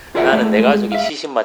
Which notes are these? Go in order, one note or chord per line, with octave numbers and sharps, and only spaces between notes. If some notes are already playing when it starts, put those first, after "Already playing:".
F4 G#4 A#4 D5 E5 F#5
A3
G#3
E5 F5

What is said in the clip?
나는 내 가족이 시신만